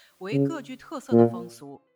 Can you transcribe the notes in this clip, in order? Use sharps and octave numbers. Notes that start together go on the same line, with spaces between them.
C#3
A#2